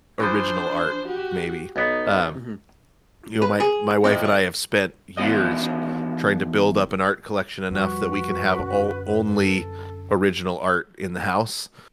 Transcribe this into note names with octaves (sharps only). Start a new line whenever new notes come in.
E3 F3 D4 C5
F#4 G4
B1 B3 D#4
B4
G#4
F2 A2 C4
A3
D#3 E3 B3 F#4 D5 D#5
F2 F3 G3 F#4 B4
F#2 D3
A4